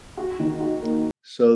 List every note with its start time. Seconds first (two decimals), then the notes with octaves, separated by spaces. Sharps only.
0.17 F#4
0.40 D#3
0.61 F#4
0.82 A#3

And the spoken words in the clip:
so